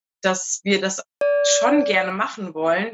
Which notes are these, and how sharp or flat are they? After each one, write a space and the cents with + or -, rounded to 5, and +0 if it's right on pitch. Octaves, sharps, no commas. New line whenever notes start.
D5 -30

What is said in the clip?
dass wir das schon gerne machen wollen.